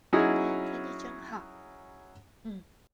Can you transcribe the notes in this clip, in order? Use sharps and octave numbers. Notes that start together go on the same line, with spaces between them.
F#3 C#4 D#4 E4 F#4 G#4